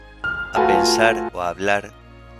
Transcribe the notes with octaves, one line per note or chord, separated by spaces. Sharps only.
F6
A3 F4 F#4 B4 G#5 A5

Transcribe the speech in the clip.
a pensar o a hablar,